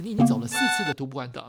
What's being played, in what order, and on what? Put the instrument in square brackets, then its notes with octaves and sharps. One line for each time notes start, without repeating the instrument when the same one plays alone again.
[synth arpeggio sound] C#3 A#3 B3
[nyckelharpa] F#5 A5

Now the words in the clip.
你已经走了四次的徒步环岛？